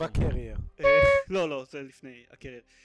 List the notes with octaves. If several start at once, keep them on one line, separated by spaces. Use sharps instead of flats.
C#5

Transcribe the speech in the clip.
בקרייר. אה, לא לא זה לפני הקרייר.